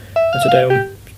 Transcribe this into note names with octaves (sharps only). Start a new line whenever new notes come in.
E5
F5
E5
F5
G4